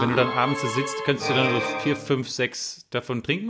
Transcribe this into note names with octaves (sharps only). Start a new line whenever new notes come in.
A4 C#5 C6 C#6
A2 D3 D#3 C5 D6 D#6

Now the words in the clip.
Wenn du dann abends da sitzt, könntest du dann so vier, fünf, sechs davon trinken